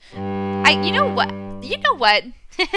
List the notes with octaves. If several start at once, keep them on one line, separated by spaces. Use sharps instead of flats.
G2 G3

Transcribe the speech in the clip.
I you know what you know what,